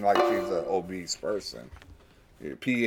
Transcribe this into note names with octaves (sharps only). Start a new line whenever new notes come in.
F4 F#4 D5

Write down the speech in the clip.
like she's an obese person. P